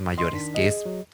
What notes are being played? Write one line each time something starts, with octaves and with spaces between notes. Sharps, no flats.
D#5 C6
D#3 D4 B6
G#4 D#5
F#3